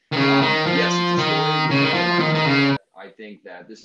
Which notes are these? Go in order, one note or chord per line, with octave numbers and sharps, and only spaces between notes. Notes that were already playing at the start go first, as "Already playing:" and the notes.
D#3
C#3
D#3
F3
D#3
C#3
D#3
F3
D#3
D#3
C#3